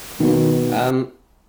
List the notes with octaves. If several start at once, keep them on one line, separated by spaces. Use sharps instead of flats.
B2 D#3